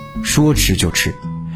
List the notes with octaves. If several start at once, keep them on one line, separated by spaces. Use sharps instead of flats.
A3
B1
D4
F#1
B1